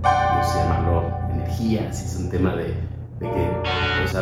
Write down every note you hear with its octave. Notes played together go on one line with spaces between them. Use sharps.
D5 F#5 G5 C6
F#3 A#3 D4
D3 C#4 F#4